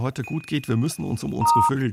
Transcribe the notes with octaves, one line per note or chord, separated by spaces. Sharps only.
D#7
A#5 D#6